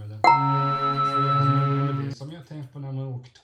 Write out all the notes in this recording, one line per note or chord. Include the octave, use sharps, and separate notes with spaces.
C#3 F#5 A#5 E6